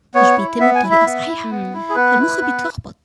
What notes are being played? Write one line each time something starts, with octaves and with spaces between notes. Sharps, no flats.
B3 C#5
E4
B3 E5
G#5
E4
E5
B3
E4
B3
E4
G#4
B3 B4
E4
B3